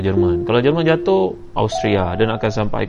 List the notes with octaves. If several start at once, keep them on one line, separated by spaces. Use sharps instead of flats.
F4
E5 F#5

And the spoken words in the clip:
Jerman. Kalau Jerman jatuh, Austria dan akan sampai